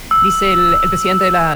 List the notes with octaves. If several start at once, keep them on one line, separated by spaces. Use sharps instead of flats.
E6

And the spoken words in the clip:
dice el, presidente de la,